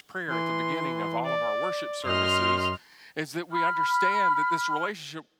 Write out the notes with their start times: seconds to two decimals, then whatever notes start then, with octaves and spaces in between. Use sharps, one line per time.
0.30 E3 C6
1.25 D5
2.06 F#2 D#5 C6 F6
3.52 B5 F6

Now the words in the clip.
Prayer at the beginning of all of our worship services is that we understand that this relationship